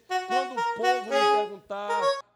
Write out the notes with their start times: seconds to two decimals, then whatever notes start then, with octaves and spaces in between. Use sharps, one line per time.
0.11 F#4
0.30 F#4
0.57 A#4
0.83 F#4
1.11 C#4 G#4
1.89 A#4
2.01 C#5